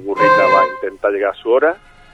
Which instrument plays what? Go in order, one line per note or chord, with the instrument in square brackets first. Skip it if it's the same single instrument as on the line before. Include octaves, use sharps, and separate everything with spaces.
[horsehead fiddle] C5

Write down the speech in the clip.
Burrita va a intentar llegar a su hora